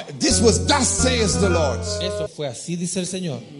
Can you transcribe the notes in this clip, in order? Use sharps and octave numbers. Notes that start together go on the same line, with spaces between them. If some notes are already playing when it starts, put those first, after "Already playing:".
F3
F2 F#3
F#3
F#3
G3
E2 A#3
B3
F2 B3
A#3
B3
A#3
A3
G#3
G#3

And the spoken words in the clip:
This was thus says the Lord. Eso fue así, dice el Señor.